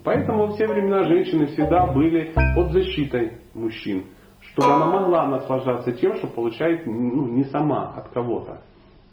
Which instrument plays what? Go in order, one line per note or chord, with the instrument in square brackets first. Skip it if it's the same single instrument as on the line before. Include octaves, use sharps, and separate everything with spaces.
[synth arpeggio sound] G2 D3 D#3 F3 G#3
C#5 A#5
B3 D#4
D2 D4 A#4 C#5 D5 G5
D2 G#2 C3
C2 E5 A#5 G6 D7 D#7
[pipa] G3 B3 C#4